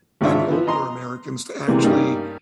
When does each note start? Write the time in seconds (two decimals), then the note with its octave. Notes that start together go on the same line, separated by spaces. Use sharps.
0.21 G#1 G#2 D4 F4 E5
0.47 F3 B3
0.67 D#5 A#5 C6
1.68 C3 E3 G3 G#3 A#3
1.84 G2 G3 A#3 C#4 D#4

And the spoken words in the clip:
than older Americans to actually